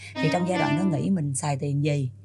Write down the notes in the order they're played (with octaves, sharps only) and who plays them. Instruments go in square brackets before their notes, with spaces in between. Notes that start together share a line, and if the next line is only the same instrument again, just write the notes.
[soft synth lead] C4 [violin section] D#4
[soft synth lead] C#4
F4
F4
[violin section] D4 [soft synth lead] E4